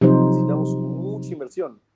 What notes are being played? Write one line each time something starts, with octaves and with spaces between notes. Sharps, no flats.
C3 F3 F#3 D#4 C5